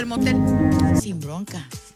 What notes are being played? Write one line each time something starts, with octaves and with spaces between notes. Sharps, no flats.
G1 F2 D#3 G#3 C4
C4 D#4